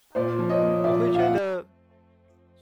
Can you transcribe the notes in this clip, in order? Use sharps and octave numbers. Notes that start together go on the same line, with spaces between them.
A#2 C5 D5
F3
C#5 D#5
A#3
A#2 D5 E5
A#2
F5
E5 F#5